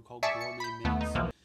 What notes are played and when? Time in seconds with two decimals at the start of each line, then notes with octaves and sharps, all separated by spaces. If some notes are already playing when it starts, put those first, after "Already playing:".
0.23 G#4 D5 E5 A5 C#6
0.41 C#7
0.60 B5 G6
0.84 D#2 A3 B3
1.01 D#4
1.15 B1 B2 E3 F3 A#3